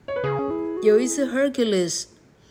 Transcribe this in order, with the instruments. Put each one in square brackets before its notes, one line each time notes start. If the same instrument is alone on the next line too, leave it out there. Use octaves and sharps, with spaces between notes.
[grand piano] C#5
B4
[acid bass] C#3 [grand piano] G#4
[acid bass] C#4
E4
F#4
E4